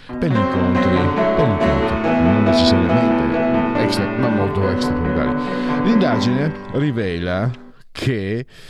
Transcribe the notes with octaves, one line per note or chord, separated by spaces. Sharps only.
B2
F#3 C4
B2
F#3 C4
D3
F#3 A3 E4
D3
F#3 A3 E4
A2
E3 B3 E4
A2
E3 B3 E4
A2
E3 B3 E4
A2
E3 B3 E4
A2
G3 D4
A2
G3 D4
D3
F#3 B3
D3
F#3 B3
D3
F#3 B3
D3
F#3 B3
G2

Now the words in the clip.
per gli incontri, per gli incontri, non necessariamente extra, ma molto extraconiugali. L'indagine rivela che